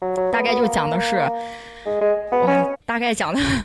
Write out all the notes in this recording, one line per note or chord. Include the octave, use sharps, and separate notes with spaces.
F#3
F#3
B3
B3
A#3
G#3
G#3
B3
C#4